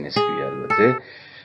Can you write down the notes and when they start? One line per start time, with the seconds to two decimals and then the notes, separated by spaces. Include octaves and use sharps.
0.16 G#4
0.70 A4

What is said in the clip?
نسبی البته